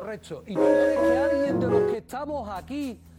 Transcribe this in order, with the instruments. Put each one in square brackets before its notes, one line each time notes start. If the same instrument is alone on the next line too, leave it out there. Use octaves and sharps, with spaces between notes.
[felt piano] D#4 G#4 C5 [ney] C#5
[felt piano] E4 B4 B5
F#1 A#2
[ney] F#4 [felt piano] G#4 B4